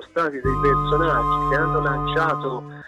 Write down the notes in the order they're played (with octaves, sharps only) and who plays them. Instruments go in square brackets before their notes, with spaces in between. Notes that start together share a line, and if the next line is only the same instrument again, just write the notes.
[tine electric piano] G1 [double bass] D3 [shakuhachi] C6 [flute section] D#6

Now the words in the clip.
stati dei personaggi che hanno lanciato